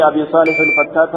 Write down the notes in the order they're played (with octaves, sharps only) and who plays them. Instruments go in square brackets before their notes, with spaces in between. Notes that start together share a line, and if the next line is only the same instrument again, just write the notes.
[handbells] D7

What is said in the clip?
أبي صالح فتات